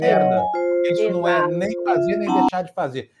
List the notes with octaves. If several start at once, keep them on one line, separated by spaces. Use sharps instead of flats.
F#3 C#5 D#5 F#5
G#5
F4 C5
F4 E5
C4 D4 E4 F#5 A5 A#5